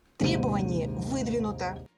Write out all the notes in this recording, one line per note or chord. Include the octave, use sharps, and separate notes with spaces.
A#1 D#2 G#2 C3 C5 D#7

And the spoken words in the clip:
Требование выдвинуто